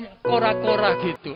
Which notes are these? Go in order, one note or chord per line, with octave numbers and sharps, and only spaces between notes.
B2 F#3 B4
C#5
B4
B4